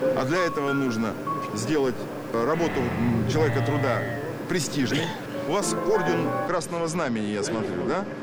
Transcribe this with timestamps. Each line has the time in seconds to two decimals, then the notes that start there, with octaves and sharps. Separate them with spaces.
0.02 C5
0.36 C#6
0.68 F6
1.27 C#6
2.55 F1 A#2 D#3 F#3 A3
3.38 D5 F5
5.34 C#5
5.62 E3 A3 F4
5.77 C5
5.91 D5 F#5 A5 C6 F#6 G#6
6.04 B2 C4 A4
6.24 D4 C5 C#5 G5 C#6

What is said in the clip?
А для этого нужно сделать работу человека труда престижной. У вас орден Красного Знамени, я смотрю, да?